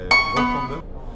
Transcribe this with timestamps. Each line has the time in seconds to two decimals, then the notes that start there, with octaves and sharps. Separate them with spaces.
0.11 C#6
0.36 B3